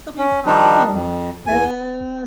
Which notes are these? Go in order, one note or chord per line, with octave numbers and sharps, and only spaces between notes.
C#4
D#3 F3 G3 D4 D#4
F2
E2 G#5